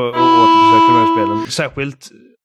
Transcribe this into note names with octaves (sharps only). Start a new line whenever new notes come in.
E4